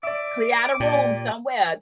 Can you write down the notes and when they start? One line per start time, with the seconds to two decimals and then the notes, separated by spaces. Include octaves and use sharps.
0.03 D5 E5 D6
0.80 A#2 G4 D5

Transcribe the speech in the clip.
clear out a room somewhere.